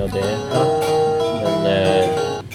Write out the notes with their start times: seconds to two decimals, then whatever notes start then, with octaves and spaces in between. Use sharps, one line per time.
0.12 B3
0.22 C#3 C#4
0.51 E4
0.55 D#3 D#4
0.82 C#4
0.87 D#3 D#4
1.20 E4
1.45 E3 E4
1.85 D#3 D#4
2.17 C#3 C#4